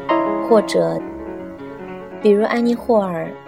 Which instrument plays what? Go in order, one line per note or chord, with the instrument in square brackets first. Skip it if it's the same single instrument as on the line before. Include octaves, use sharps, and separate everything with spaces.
[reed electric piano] E4 C#5 D#5 A#5 C6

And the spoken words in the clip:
或者，比如安妮霍尔